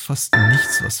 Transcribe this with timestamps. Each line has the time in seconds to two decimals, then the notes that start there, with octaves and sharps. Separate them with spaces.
0.33 A6